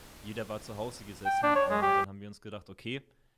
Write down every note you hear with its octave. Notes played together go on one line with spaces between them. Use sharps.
G5
D4
C#5
G#3
G4